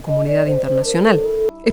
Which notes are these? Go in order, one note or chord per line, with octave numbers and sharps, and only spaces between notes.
D#5
D5
C5
C5
A#4
A4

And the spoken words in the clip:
comunidad internacional. Es